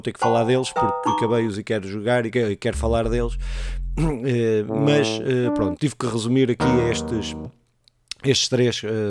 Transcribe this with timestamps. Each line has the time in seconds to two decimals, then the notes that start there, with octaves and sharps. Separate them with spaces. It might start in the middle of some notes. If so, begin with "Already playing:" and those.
0.22 C5 F#5 G5 A5 B5 C#6
0.76 B4 E5 G5 A#5 D#6
1.06 D#4 A#5 C#6 D6
2.74 C#2
3.04 F1
4.68 A2
5.44 D4
6.60 D#2 F#3 D#4 A#4 B4